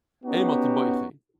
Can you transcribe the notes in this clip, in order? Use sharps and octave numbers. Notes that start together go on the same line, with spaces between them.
B3 C#4 D#4 F#4 G4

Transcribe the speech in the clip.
Ema to boy.